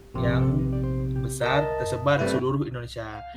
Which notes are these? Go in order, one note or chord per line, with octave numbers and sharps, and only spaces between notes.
A#1 C3
A#4 D#5 A5
G3 A3 C4 E4 B4